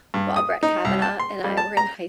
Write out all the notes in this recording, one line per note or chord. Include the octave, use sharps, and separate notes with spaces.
G2
D#6
D#4
C2
A5
C6
G3
A5
A#5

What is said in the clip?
while Brett Kavanaugh and I were in high